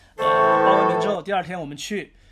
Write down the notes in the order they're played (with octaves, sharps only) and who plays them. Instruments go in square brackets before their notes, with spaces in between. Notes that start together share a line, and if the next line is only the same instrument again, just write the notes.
[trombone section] A2 E3 [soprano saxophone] A4 [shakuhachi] C5 [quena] C#6